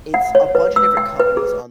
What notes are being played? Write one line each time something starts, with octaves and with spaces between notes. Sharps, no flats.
F#5
C#5
B4
E6
G5
B4
G#4